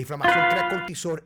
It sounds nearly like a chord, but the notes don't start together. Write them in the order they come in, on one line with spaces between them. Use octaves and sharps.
F4 B4 F5